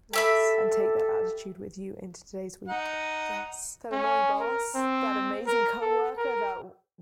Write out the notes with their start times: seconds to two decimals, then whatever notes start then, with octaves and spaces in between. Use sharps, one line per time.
0.13 G4 A4 E5 B5
2.68 D#4 F#5
3.92 C#4
4.40 A#4
4.75 C4
5.47 A#4
5.81 A4
6.17 A#4